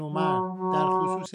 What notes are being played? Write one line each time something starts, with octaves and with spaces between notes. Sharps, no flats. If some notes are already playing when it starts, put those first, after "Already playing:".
F#3
F#3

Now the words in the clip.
و مرد در خصوص